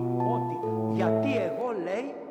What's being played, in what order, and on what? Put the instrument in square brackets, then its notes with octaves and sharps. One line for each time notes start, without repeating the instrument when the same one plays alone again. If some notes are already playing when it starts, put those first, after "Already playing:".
Already playing: [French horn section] B2 [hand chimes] F4
[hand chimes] A5
[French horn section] A2 [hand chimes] A4
[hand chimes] E5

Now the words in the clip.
ότι γιατί εγώ λέει